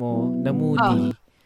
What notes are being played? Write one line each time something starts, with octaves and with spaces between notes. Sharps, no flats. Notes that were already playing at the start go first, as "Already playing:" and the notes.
F#3 B3 E4
A#2 G3 B3
F#3 B3 E4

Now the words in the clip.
mo na moody,